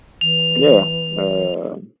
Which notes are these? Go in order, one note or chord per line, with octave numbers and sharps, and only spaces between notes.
E3 F7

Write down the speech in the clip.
yeah uh